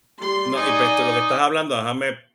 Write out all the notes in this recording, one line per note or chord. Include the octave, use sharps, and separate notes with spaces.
G3 C6
D#4 D5 G#5